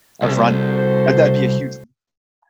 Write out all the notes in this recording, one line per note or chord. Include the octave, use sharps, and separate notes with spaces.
C2 F#4 A4 C5